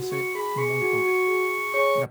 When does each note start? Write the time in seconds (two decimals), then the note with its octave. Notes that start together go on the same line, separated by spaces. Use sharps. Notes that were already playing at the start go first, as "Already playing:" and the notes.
Already playing: F#4
0.12 C#6
0.35 G#4 B5
0.58 G#4 C#6
0.82 F#4
1.05 F#4
1.28 G#4
1.74 G#4 C#5 C#6